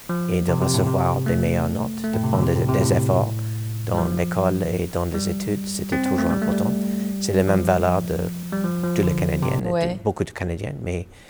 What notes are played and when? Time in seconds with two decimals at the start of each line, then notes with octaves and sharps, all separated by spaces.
0.09 F3
0.49 C3
0.62 C3
0.74 A2
0.87 C3
1.26 A3
2.04 A3
2.14 A2
2.23 C3
2.33 D3
2.43 C3
2.56 A2
2.69 C3
2.81 A2
3.94 G3
3.98 F3
5.15 G3
5.92 C4
6.06 C4
6.18 A3
6.31 G3
6.42 A3
6.51 G3
7.47 F3
8.53 G3
8.64 F3
8.84 F3
9.03 D3
9.42 C3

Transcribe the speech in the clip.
et de recevoir des meilleures notes, de prendre des, des efforts dans l'école et dans les études, c'était toujours important. C'est les mêmes valeurs de tous les Canadiens, de beaucoup de Canadiennes, mais